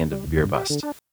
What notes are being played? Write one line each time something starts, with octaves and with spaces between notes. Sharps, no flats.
G3
D#2
G2
G4
D3
D4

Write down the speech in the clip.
end of the beer bust.